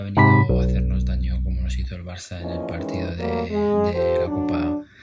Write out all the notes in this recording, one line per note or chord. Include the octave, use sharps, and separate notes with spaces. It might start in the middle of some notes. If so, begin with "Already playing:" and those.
G#2 C3 B5 B6
B1
E2 F3 A#3 C#4 D#5
D#3 E3 G#3 C#4
F#3 G3 A3 A#3
G#3
F4 G4 A4 C5
D3 F#3 D4